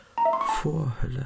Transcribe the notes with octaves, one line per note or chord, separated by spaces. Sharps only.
A#5
E5
C6
C#6
A5